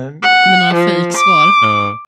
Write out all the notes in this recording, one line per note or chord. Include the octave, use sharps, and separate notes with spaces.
F#5
F3
D6